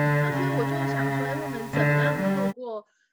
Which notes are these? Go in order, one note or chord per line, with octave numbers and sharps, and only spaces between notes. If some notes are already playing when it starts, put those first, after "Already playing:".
Already playing: D3
C#3
D3
G3